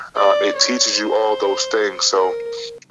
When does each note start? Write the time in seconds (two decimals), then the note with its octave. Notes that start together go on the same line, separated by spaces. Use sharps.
0.16 D5
0.55 C#5
0.95 C5
2.12 A#4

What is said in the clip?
Um, it teaches you all those things. So